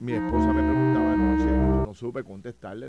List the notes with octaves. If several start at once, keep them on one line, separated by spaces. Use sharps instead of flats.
F3 D#4
D2 D#4
D2
C3
D2
C2
C2
C3